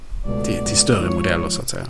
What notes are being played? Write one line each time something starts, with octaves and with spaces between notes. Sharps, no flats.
C#2 B2 F#3 A3 D5
C#2 B2 F#3 A3
G#1 G#2 F3 C#5
F3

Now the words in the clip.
till, till, större modeller så att säga.